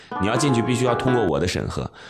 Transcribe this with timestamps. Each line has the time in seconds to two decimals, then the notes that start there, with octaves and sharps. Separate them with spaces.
0.11 B3 D4
0.35 E4 F4
0.48 C#3
0.65 C#5
0.87 C#3 F#4 G4 E5
1.07 E4 F#4 C#5